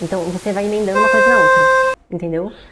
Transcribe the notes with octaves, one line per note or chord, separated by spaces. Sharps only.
C5